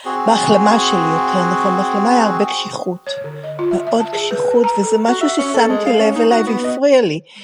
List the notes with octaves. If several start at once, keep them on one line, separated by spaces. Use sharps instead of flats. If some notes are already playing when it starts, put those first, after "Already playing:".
C4 F#4 G#4
C#5
D3
D#5
F4
E5
E5
A5
G#4
B4
A5
A#5
A4
F#4
E5
C#4
A4
G#3
F5
C#4
D#4
F#4
B3
D#5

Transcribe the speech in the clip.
בהחלמה שלי יותר נכון, בהחלמה היה הרבה קשיחות, מאוד קשיחות, וזה משהו ששמתי לב אליי והפריע לי.